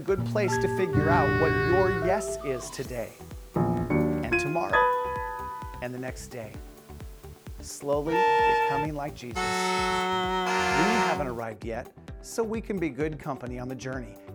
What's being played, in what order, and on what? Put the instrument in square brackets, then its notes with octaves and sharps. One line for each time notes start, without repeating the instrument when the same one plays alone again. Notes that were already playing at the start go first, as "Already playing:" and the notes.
[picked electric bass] A#2
[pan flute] G4 [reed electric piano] A5 G#6
[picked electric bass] A1 D3 G3 [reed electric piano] F2 B2 D4 [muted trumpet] F#4
[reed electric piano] E5
[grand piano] A#1 E2
D#2 F#3 D4 C#7
F4 G#6 D#7
B4 A5 B5 D#6 G#6 A6
[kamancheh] A#4 A5
[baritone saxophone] F#3 [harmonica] F#4 A4
[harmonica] A#3 D4 F4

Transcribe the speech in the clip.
good place to figure out what your yes is today and tomorrow and the next day. Slowly becoming like Jesus. We haven't arrived yet, so we can be good company on the journey,